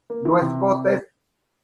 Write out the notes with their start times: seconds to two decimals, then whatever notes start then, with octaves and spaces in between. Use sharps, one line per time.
0.10 A#3
0.25 E3
0.41 C3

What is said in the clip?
no escotes,